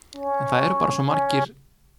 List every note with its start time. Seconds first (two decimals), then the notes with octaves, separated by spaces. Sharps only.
0.15 C#4
1.05 C#4